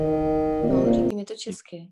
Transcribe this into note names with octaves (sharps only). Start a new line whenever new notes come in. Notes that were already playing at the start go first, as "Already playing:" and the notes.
Already playing: D#3
A#2
C3
A#2